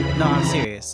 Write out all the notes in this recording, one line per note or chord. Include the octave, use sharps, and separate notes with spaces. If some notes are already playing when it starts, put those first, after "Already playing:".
Already playing: F2 C#3 E3 B5
A#5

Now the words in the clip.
No, I'm serious.